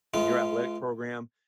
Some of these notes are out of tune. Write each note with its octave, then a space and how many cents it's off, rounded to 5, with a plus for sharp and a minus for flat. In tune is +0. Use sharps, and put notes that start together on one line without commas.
G#3 +45 B3 +20 F4 -15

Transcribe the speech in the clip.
in your athletic program,